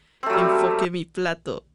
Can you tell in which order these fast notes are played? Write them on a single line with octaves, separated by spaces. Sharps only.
C4 A3 F#3 G3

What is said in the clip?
enfoque mi plato.